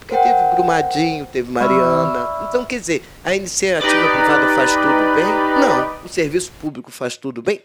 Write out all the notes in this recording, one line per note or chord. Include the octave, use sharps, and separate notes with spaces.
A#4 C5 F#5 G5
D5 E5 B5 C#6 E6 F6
D#4 G4 B4 D5 D#5